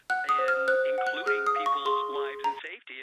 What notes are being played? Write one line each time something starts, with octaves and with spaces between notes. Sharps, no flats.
F#5 F#6
D#6
C5
F6
C5 F#6
F#5
F#6
G#4 F6
D#6
F5
C#6
G#4 C6
G#4
A#5